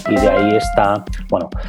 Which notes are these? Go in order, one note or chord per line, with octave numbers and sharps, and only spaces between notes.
E5
C4
C5
F5